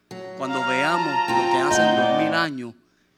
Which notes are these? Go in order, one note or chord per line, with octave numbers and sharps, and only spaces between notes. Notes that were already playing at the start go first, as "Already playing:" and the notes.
F#3
F5 A#5
F4 A5
C4 F4 G5
A2 C4 G#4 D#5 F#5 G6
D5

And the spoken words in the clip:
cuando veamos lo que hace en dos mil años